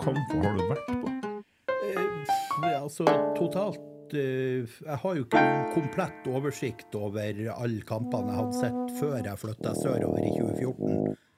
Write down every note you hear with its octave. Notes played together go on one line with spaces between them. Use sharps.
D#2
A5
D#4
G#4
A#4
D5
B3
C4
G#3
C5
G#4
G5
C#6
F5
D3 G#3 A3
A3 D#4 F4 F5 G5
B3
D#1
G#1